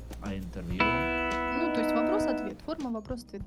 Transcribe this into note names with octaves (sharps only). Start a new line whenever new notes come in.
B3 E4
D#4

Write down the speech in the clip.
а интервью. Ну, то есть вопрос-ответ, форма вопрос-ответ.